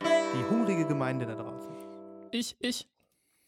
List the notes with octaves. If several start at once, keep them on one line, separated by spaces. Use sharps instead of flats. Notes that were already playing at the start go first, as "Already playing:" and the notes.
G2 E4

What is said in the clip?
die hungrige Gemeinde da draußen. Ich, ich.